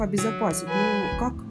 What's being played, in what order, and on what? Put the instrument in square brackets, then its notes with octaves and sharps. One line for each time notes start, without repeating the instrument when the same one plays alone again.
[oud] F#3
[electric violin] B4 G#5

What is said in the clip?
обезопасить. Ну, как,